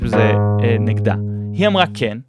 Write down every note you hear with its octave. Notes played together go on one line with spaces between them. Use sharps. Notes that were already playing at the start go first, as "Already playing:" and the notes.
F#2
G#2